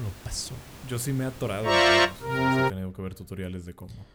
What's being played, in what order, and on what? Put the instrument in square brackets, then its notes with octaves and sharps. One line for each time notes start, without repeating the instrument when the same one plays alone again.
[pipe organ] F4 C5 D5 E5 A#5 C#6
C3 A#4